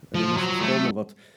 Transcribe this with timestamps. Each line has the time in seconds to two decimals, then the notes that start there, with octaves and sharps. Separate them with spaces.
0.15 F3
0.37 F#3
0.60 A3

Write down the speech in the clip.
En er moest iets komen wat